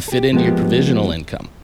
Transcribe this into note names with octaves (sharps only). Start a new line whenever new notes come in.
G4 A4
F3 G#3 A#3 B3 G4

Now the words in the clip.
to fit into your provisional income.